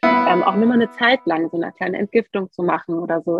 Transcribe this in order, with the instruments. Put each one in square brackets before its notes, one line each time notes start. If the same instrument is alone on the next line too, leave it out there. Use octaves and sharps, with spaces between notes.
[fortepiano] B3 E4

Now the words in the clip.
ähm, auch nur mal eine Zeit lang so eine kleine Entgiftung zu machen oder so.